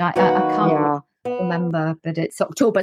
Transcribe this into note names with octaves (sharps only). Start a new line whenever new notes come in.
D#3 F#3 A#3 D#4 F#4 B4
B3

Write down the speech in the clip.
I I, I can't yeah. remember, but it's October.